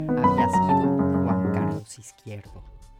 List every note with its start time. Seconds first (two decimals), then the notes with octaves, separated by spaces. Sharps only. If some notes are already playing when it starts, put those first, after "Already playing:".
Already playing: D#3
0.09 B3
0.23 F#2 B5
0.38 F#2 A#5
0.53 F#3 A#5
0.69 C#3 A5
0.84 C#3
0.99 F#2
1.14 F#2
1.29 F#2
1.44 G#2
1.59 D#3